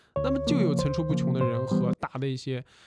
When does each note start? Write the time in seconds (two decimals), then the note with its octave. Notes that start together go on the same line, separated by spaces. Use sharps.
0.16 D2 C#5
0.47 C#3 F3 A#3
0.78 D2 C5
1.09 C#3 F3 A#3
1.40 A2 C5
1.71 E3 G3 B3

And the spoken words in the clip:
那么就有层出不穷的人和大的一些